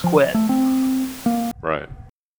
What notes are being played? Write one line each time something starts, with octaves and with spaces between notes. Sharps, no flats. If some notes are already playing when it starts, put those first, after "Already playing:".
F3
A3
C4
A#3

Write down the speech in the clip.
quit. Right.